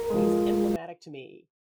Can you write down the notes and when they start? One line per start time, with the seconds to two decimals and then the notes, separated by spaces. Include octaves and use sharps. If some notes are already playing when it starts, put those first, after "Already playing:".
Already playing: A#4
0.10 F3 G#3